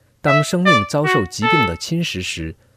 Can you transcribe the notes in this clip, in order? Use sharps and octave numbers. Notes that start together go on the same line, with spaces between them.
E5
D5
F#4
A4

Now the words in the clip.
当生命遭受疾病的侵蚀时，